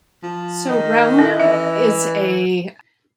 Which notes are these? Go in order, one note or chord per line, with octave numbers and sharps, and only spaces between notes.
F3
D#3 D#5
C#4 A4
E3 E5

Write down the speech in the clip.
So Rauno is a